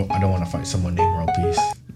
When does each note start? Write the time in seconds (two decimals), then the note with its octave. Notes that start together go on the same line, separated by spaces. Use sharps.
0.10 C#4 G#5
0.54 C#4
0.98 G#4 A5
1.28 F#5
1.43 G#4
1.57 G#5